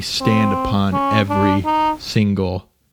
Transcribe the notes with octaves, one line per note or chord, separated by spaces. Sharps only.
C4
C#4
D4
D#4